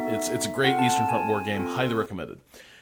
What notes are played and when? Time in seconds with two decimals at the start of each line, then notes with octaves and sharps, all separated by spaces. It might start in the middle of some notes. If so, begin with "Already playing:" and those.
Already playing: B3 D#4 F#4 A4 E5
0.64 C4 F4 A4 F#5
0.79 A5
0.94 A5
1.09 G#5
1.55 C4 F4 A4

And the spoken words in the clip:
It's it's a great Eastern Front war game, highly recommended.